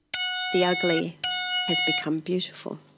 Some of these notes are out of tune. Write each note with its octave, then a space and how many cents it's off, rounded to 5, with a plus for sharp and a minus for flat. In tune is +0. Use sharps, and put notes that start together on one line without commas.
F#5 -15
F#5 -25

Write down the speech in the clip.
The ugly has become beautiful.